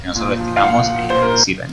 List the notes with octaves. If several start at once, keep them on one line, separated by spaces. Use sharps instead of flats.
A#2
F3
F5
A#2 F#5
F3
A#2 C5
A#4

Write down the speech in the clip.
que nosotros les tiramos eh, sirven